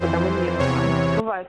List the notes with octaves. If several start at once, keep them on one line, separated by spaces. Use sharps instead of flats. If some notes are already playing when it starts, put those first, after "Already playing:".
Already playing: F2 E3 C5
E2 C3 E3 C#5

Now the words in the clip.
бы там инвестором. Бывают